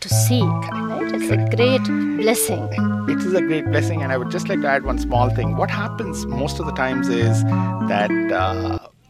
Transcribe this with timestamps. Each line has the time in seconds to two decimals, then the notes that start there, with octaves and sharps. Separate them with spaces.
0.11 A2
0.41 E3
0.72 A3
1.01 E4
1.31 A2
1.60 G#3
1.89 D4
2.19 A4
2.48 G#2
2.78 G#3
3.08 C#4
3.37 E4
3.66 G#2
3.97 E3
4.25 A3
4.55 D4
4.85 A1
5.15 A2
5.44 E3
5.73 G#3
6.03 C#2
6.32 C#3
6.63 F#3
6.92 C#4
7.21 A2
7.52 F#3
7.81 A3
8.10 E4
8.39 F#2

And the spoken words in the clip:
to see. Correct. Right? It's Correct. a great blessing. It is a great blessing, and I would just like to add one small thing. What happens most of the times is that uh,